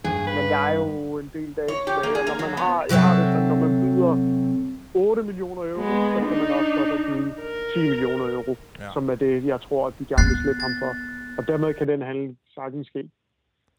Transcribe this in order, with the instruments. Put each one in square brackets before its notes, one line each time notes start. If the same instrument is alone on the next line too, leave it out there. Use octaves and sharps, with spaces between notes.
[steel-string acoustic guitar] G2 [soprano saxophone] G#4
[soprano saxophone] B4
[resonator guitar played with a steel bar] C#5
G4
A#3
G#4
A#3
F#3
B3
[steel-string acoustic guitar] C3 F#3 C4 A4 E5
[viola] G#3 B3
D4 D#4
A#4
[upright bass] B3 [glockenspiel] F#6 A6 C7
[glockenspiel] A6